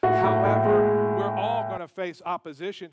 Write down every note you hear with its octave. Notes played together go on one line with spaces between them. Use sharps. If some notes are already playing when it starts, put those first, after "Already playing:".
A2 F#4
A2
A2
G#3